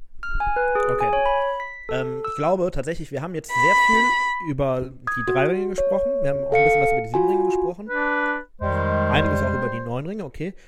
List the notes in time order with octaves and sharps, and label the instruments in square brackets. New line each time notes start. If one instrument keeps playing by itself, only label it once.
[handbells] F6
G#5
B4
G#4
G#5
C#5
B5
B6
A4
E6
[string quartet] B5
[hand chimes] D#6 G#6
F#4
C#5
A4 F5 C#7
F4 F#4 G#5
[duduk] D4 [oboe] B4
[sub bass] F2 [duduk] D#3 [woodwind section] G3 G#3 [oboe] C5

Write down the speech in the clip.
Okay. Ähm, ich glaube tatsächlich, wir haben jetzt sehr viel über die drei Ringe gesprochen. Wir haben auch ein bisschen was über die sieben Ringe gesprochen. Einiges auch über die neun Ringe, okay.